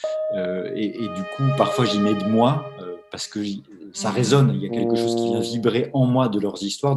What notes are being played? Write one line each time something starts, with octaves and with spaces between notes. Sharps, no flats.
D#5
G#4 D#5
G3
A#2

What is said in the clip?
Euh, et, du coup, parfois, j'y mets de moi euh, parce que ça résonne, il y a quelque chose qui vient vibrer en moi de leurs histoires,